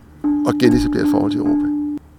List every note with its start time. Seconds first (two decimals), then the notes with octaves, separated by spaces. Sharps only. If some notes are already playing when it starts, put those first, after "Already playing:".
0.24 D4
0.64 D4
1.04 D4
1.46 D4